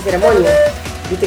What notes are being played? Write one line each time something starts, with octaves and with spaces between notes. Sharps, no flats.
D#5
A#4
D5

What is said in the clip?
ceremonia. Viste